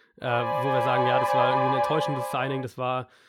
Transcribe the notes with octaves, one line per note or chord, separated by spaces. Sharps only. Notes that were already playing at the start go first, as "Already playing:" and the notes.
C5 D5 G#5 B5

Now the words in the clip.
äh, wo wir sagen, ja, das war irgendwie ein enttäuschendes Signing, das war,